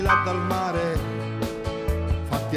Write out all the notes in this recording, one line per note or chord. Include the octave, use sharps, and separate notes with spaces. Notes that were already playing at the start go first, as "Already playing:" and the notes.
C6 D6 D#6 F#6 G6 C#7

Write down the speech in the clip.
là dal mare, fatti